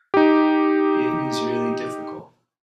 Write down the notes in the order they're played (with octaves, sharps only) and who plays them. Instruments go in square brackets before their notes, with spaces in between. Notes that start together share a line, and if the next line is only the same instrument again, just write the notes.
[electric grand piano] D#4 G4